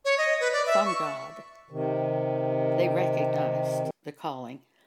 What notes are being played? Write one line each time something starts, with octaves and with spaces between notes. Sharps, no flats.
C#5
D#5
B4
D5
E5
C#6
C3 D#3